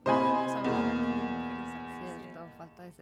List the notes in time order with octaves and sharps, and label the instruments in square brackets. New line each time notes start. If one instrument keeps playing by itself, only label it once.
[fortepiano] C3 E4 B5 [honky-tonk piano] C5 D#5 G#5
[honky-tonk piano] E2 [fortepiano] B2 A#3